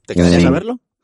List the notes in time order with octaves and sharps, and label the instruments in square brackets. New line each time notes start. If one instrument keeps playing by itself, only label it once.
[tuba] F2